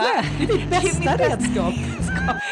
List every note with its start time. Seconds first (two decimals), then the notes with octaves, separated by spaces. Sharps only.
0.23 G#1 D3
0.93 D#2 D3 E3
1.22 C#2 A#2
1.39 G#1 C#2 G#3 B3
1.76 E2 C3 A#3
1.98 D#1 A#1 E2 F3